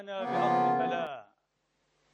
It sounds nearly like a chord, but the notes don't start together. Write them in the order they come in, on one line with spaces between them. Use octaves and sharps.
A#3 B3 C#3 F3 F4